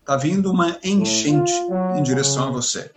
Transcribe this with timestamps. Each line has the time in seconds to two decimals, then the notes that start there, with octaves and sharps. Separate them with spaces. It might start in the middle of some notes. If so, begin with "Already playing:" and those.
0.98 A2
1.30 F4
1.69 F#3
2.10 C#3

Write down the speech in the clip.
Tá vindo uma enchente em direção a você.